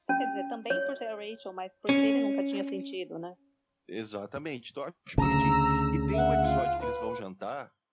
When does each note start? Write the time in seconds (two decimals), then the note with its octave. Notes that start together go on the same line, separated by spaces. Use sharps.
0.09 C#4
0.70 C#5
1.89 C#4
5.18 D2 C#3 A#5 E6
6.13 E5 F#5
6.44 F4
6.82 B4